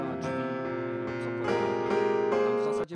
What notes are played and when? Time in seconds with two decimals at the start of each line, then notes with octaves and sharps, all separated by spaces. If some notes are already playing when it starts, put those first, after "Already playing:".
Already playing: C3 E3 A#3 E4 F4 G4
0.24 C3
0.64 A#2
1.07 A#2
1.44 G#4
1.48 G#3 G4 A#4
1.86 G#4
1.90 G#3 G4 A#4
2.32 A#3 G#4 C5